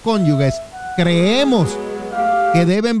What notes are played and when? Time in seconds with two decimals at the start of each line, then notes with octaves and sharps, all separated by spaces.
0.10 E5
0.73 F#5
1.04 G#3 A#3 G#4
1.56 F#3 G#3 B3
2.12 A3 G4 F5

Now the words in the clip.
cónyuges, creemos que deben